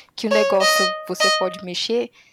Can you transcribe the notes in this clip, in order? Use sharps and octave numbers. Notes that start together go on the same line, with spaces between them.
C#5
D#5
D#5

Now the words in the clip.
que o negócio você pode mexer,